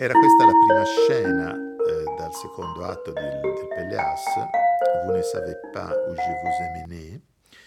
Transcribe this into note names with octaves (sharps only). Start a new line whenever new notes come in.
E4
E4
C#5
A#4
C#4
C#4
A#4
G#5
C6
C6
B4
D#5
G4
E5
G5
G5
F5
C5
A#4
C#5
D#4
C5
F#5
F#5